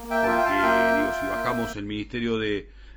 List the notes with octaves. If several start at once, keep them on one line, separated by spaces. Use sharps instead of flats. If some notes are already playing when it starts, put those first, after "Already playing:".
Already playing: A#3
E5 G5
A5
F4 E5 G5
G5
F5 A5
F5
A#3 E5 G5
F4
A#3